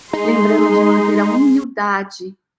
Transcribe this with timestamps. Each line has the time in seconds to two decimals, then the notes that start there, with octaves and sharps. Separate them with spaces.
0.13 G#3 D#4 G#4 C6